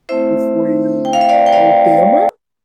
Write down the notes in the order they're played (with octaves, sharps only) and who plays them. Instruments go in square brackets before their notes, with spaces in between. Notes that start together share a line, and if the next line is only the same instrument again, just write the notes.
[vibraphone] A3 C4 E4 C5 E5
G5
F5
E5
D5 F5
G5
D5 F5